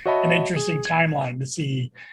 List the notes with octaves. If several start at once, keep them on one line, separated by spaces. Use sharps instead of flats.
F#4 C#5 D#5 E5 A5 B5
G#4
G#6